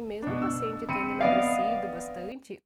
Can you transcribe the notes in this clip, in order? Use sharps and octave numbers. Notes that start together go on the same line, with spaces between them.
B2 D4
E6
C4 B5 C#7 D#7
B3 D5 D#5 F5